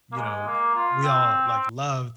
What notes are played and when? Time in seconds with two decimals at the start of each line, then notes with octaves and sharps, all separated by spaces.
0.12 A#3
0.17 G#3
0.47 A#3
0.75 F4
1.04 C4
1.49 C4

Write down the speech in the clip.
you know we all like love